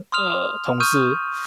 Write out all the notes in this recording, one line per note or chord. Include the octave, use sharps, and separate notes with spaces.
C6 D#6 F6 F7
C#6 D#6 F6 G6 D#7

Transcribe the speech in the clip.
呃同事，